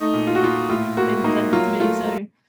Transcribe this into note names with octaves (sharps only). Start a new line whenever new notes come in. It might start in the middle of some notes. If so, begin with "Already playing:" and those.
Already playing: A3 D#4
A#2
F4
F#4
A#2 F4
A2 F4
A#3 F#4
A#3 D#4
F#3 F4
A3 F4